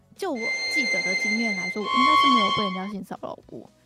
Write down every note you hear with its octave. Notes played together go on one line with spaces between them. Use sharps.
C7
C6 C#6